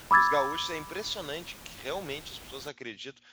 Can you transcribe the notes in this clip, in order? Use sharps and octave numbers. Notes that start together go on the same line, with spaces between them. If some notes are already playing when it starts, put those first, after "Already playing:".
B5 D6 E6 G#6 A6